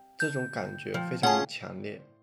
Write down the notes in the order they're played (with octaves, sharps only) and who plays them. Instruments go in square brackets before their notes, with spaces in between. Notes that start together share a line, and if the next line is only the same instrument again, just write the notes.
[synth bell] G6
[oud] F3
[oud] C#4 F4 G#4 [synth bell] F#5 A5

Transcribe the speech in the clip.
这种感觉非常的强烈，